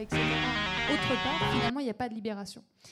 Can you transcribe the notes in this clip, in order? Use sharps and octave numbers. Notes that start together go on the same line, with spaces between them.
D#2 A#2 D#3
C#3
F#3
A#3
G#3
F#3
A#3
G#3
F#3
C#2 C#3
A#2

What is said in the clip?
etc. Autre part, finalement, il n'y a pas de libération.